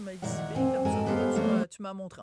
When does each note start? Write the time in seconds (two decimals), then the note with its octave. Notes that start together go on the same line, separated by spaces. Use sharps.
0.22 D#2 A#2 E4 A#4 D5 F#5
0.55 C4 G#5
0.85 G#2 F#4 A4 A#4 G#5
1.06 B3 G4 A4 C5 F5
1.35 F#3 A3 A#3 A#4 C5